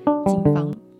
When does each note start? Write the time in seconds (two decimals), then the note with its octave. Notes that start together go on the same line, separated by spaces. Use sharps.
0.07 D4
0.26 G3
0.45 D3